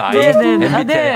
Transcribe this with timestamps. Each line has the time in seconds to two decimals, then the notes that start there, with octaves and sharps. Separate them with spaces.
0.13 G#4
0.23 D5
0.33 D#5
0.44 E4